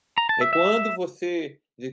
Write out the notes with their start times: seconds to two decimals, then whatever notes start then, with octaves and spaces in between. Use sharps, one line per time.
0.18 A#5
0.29 A5
0.41 E5
0.53 E5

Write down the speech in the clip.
É quando você